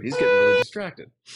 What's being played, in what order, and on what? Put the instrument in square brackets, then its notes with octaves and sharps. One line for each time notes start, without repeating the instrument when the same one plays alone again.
[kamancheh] B4